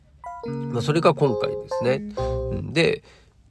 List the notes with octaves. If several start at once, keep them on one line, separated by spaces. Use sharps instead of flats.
F5 B5
C#3 A#3 A#4
G#4 C5
C5 A5
G#3
B1 A#2 G4 C5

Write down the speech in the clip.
まあ、それが今回ですね。で、